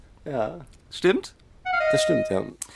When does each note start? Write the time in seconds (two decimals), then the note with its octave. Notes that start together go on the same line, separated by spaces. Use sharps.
1.65 F#5
1.73 F5
1.80 D#5